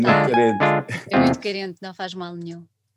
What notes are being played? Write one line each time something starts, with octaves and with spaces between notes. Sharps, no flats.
D3 G#3 D4 F4 E5
G#5
D3 G#3 D4 F4
E2 C3 G#3 C4 F4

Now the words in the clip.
muito carente. É muito carente, não faz mal nenhum.